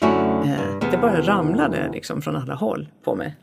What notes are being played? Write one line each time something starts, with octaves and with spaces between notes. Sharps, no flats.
F#2 D3 A3 C#4 E4 F#4
G2
E2 C3 B3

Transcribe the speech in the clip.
Eh, det bara ramlade liksom från alla håll på mig.